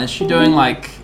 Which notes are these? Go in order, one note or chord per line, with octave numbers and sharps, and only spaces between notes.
G4
B3
D#4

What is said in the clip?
Is she doing like?